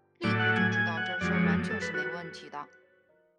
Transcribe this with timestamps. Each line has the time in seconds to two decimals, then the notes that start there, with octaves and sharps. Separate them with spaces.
0.24 A2 F#3 A3 D5
0.40 F#5
0.56 G#5
0.72 G#5
0.97 F#5
1.21 F#2 F3 G#3 D5
1.33 C#5
1.45 A4
1.70 A4
1.82 B4
1.94 F#4